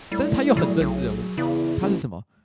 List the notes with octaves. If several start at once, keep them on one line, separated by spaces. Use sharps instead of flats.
A2 G3
F#3 G3 G#4
B1
E2 C#3 E4 D5
A1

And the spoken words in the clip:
但是他又很政治人物。他是什么？